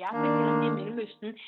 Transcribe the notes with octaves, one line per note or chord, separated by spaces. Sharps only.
D#3 A#3 D4